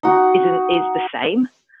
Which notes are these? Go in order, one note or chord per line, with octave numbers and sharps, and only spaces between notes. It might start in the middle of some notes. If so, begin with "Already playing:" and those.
D#4 F#4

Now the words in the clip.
isn't is the same.